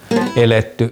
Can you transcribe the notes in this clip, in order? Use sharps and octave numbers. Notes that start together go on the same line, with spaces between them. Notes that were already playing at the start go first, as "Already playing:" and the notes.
A#3
F3
B3
E4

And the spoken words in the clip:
eletty